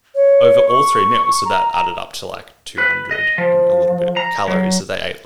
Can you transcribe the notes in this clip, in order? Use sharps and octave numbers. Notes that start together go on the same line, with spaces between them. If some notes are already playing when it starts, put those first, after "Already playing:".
C#5
C#6
A#5
A#5
B4
D#5
F3
A#5
F#3